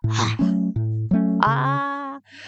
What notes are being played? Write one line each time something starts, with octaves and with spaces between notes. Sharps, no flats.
A2
F#3 A3 C#4
A2
F#3 A3 C#4
C#3